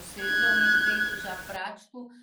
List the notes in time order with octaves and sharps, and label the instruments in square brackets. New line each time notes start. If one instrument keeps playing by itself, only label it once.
[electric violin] F#6 G#6